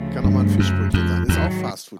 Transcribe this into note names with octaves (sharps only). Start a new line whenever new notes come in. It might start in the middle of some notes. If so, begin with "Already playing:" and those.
Already playing: D2 C#3 F3 A3
G2
F#2
F2
E2 G#2 D#3 F#3